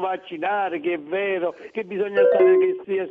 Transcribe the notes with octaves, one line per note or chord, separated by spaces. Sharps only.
B4
C#5
E5
F#4